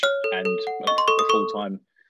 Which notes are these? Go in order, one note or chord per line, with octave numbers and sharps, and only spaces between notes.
C#5 F6
A4
A4
F#5
D#5 C#6
C6
A4 C#6
D#6
A4 C#6